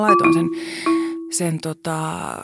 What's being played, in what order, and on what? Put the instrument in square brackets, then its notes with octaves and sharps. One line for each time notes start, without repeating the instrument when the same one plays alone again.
[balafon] F4
E4
E4